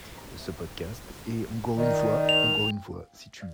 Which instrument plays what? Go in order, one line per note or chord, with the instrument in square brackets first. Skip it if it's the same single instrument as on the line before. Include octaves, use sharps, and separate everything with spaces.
[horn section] D#3 [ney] D5
[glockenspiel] F7